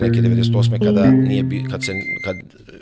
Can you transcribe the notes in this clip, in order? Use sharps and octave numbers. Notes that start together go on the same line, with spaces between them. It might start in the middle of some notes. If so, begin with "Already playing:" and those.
A#2
G#3
C3
C7